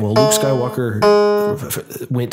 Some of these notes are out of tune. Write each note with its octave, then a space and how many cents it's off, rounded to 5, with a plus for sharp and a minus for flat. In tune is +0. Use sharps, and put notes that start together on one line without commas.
A3 -45
G#3 -5